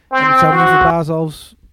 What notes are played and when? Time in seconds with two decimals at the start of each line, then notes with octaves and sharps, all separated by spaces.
0.12 C4
0.51 F#4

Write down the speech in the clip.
En het zou me niet verbazen als